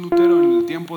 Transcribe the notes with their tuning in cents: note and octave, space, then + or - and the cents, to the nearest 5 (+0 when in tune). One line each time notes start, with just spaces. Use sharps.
F4 -25